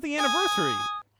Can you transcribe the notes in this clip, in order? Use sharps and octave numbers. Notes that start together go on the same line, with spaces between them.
G#5 D#6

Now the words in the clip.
the anniversary